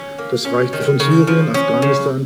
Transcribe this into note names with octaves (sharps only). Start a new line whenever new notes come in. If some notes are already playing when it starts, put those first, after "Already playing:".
Already playing: C#4
A#3
C#4
D#3
C#3
F3
C#4
C#3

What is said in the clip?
Das reicht von Syrien, Afghanistan,